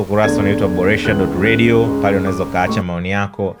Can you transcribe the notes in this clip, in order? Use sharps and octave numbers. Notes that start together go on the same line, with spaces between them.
E2 D3 A3 D4 G#6
C#2 C#3 E3 B3 F#6
F#6
G#2 G#3 C#4
D6
A2 G#3 C#6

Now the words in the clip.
Ukurasa unaitwa boresha radio pale unaweza ukaacha maoni yako.